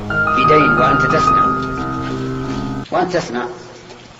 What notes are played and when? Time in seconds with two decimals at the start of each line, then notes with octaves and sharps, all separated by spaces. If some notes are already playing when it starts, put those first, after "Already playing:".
Already playing: G#2
0.10 D#3 F6
0.27 D#6
0.44 D#2 D#6
0.61 F6
0.76 C3 D#6
0.93 F6
1.10 F2 D#6
1.27 D#6
1.43 C3
1.77 C2
2.10 C3
2.44 C#2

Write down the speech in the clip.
بدين وأنت تسمع. وأنت تسمع.